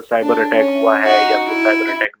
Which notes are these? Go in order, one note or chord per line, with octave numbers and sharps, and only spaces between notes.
D4
C#4
D#4 F#4
E4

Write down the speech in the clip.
साइबर अटैक हुआ है या फिर साइबर अटैक